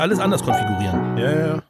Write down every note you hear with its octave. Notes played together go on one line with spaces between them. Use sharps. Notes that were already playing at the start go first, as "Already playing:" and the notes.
F#1 E2 B2
F#5
B1 B2 F#3